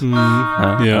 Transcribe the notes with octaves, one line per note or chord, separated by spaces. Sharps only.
D#4 C#6 F6